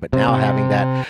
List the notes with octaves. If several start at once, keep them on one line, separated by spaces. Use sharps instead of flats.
C3
C3